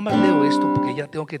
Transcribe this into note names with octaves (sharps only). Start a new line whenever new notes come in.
G3 C4 D4